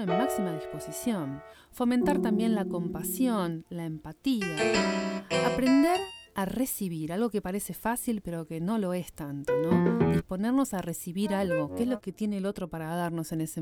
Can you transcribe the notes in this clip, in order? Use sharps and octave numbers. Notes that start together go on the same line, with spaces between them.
F#4 A4 D#5 E5 F#5
F#3 A3 F4 F#4
G4
A#2 A3 G5
F#3 G3 C#4 D#4 E4
E3 F#3 C4 G5
E4
A#5
B4
F3
A#3
E2
D#4
E2
C5
F#2
G#3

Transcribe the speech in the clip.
en máxima disposición. Fomentar también la compasión, la empatía. Aprender a recibir, algo que parece fácil pero que no lo es tanto, ¿no? Disponernos a recibir algo, qué es lo que tiene el otro para darnos en ese